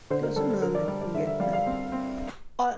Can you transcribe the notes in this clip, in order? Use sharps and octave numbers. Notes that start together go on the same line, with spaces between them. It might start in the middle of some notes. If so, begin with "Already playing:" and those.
D3 C5
A#4
G3 A4
A4
D3 A#4
D5
G3 D5
D5
D3 E5
E5
G3 F5
F5
C4
C4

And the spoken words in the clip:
Det var sådan noget, man kunne hjælpe med. Og